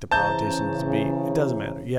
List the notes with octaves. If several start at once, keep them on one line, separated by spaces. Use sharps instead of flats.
C#3 E3 C5 E5 A5 A#5 G6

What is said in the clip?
the politicians to be. It doesn't matter. You